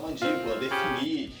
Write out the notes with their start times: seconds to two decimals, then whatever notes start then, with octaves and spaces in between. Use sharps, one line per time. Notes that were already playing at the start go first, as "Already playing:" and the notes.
0.22 C4 F4
0.71 C#3 G4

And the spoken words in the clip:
mandíbula, definir